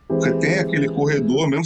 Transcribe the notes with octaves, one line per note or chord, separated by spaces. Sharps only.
E3 G#3 C4 E4 G4